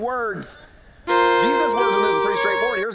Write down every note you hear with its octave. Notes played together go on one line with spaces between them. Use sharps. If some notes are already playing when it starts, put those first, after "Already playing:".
F4 A#4 C5 A#5 C6
G4 D6
C#5